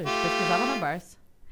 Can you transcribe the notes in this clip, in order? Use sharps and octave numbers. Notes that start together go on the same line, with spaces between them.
A3 F4 G4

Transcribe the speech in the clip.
A gente pesquisava na Barça.